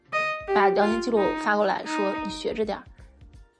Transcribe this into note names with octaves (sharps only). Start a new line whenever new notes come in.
D#5
G4
F4
D#4
D#4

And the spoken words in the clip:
把聊天记录发过来说你学着点儿，